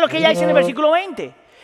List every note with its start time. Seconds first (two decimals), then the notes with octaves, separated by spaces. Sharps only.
0.07 C3
0.13 D3
0.19 F3
0.25 A3
0.31 F3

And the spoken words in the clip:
lo que ella dice en el versículo 20.